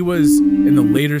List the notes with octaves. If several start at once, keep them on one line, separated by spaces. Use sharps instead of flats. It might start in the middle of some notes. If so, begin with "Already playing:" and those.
D4
G3 C#4
D4
D4
D#4